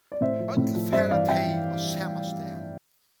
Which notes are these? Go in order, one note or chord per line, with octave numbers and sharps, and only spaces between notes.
D5
A2 C5 E5
F3
A2
F3
G2 C5 E5
E3 D5 F5
G2 E5 G5
E3